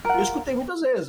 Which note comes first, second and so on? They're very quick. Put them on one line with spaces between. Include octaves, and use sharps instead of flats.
A#4 F#5 F4